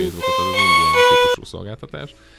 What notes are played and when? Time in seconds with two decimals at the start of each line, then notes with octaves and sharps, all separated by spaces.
0.20 C5
0.55 C#6
0.95 B4